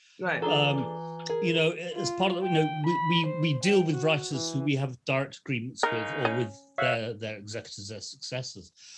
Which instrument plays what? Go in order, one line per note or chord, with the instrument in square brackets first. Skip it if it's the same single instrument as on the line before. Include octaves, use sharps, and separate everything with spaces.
[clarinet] E3
[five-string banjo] D4 G#4 A4 [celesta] F4 A#5 G7
[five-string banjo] G#4 [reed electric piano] A#4
[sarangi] F4
G5
B5
C5
G5
F#4
E3
[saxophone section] C#3 D#4 [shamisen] A#4
[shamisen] C#4
[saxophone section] F#4 [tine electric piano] C#5 E5 F5